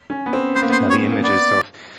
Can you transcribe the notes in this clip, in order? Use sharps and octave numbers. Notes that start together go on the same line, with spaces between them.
C#4
B3
C4
B3 C5
A#3
B3 C5
C#5
A#3
B3 D5